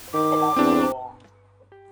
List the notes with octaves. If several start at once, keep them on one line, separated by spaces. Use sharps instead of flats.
D#3 D6
E2 C4 D4